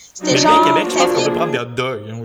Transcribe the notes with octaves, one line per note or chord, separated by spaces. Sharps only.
F#3 D4 D#4
F4
F3 A#3 D4 F#4
G#4